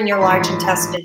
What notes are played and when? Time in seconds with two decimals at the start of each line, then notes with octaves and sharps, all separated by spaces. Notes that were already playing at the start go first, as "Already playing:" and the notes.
0.12 C6
0.21 A1 G#2 F3 B5
0.43 C6
0.64 A5